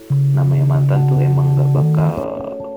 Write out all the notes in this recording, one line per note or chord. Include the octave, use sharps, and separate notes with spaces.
C#3
D#3